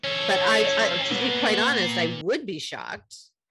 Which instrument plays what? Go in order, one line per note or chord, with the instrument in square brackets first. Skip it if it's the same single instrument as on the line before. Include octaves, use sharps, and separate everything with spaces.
[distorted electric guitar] C#4 A4 [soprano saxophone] C#5
[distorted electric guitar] A#2 [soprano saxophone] B3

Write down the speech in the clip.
But I, I, to be quite honest, I would be shocked.